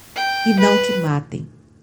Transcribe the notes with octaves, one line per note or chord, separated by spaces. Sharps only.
G5
B4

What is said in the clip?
e não que matem